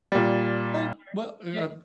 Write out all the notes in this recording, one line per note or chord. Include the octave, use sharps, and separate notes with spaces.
A#2 G3